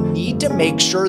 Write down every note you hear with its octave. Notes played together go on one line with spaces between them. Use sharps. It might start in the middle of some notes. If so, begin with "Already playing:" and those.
Already playing: F2 A3
G1
C#4
E3 A#3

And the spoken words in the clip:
need to make sure